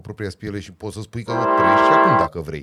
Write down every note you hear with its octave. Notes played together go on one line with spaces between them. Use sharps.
G3 A3 E4 G4 A#4 C5